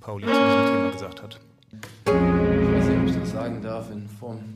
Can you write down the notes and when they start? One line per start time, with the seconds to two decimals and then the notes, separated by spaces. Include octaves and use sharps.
0.23 A#3 C#4
2.07 B1 F2 G#3 C#4 G#4